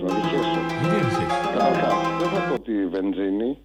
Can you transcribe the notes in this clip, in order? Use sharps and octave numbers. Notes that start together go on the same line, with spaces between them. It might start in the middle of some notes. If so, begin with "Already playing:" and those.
Already playing: F3
G#4 C5
E3 E4
G#4 C5
C4
E4 G4
F3 C4
E4 G4
G#4
C#5 F5 G#5
G3 G#4
G#3
F3 C#5 F5 G#5
E3 C4
G4 C5
C4
G4 C5
F3 A#3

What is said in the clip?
Να διχέσω. Γιατί να διχέσεις; Καταρχάς, δεν θα πω τη βενζίνη.